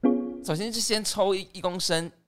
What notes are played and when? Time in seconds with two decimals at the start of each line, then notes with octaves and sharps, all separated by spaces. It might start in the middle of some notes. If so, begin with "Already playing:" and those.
0.03 B3 C#4 F4 G#4 C#5